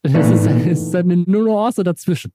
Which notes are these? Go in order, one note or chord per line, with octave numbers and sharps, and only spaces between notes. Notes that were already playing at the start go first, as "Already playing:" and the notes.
A#2 E3 A3 B3 D4 D#4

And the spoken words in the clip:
Es mhm. ist, es ist eine Nuance dazwischen.